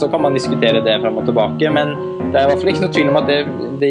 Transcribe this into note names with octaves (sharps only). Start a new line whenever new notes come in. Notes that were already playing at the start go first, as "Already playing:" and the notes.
Already playing: A1
F#3 C5
D#2
C#3 C#5
F#3
D#2
D#2
C#3 C5
F#3
F2
F#3
D#3 A#4
D#3 C5
C#5
F#2
F3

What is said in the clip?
så kan man diskutere det fram og tilbake, men det er i hvert fall ikke noe tvil om at det, det